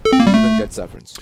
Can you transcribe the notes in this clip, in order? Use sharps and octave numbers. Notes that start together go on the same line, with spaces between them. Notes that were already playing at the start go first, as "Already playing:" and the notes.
A4
C4
A#3
G3
A3